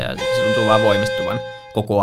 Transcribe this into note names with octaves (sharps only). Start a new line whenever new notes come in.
C5 G#5